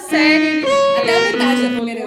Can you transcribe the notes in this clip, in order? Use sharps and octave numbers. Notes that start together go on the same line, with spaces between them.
D#4
C#5
A#4
B3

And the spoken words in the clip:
série, eles. Até a eles metade da primeira-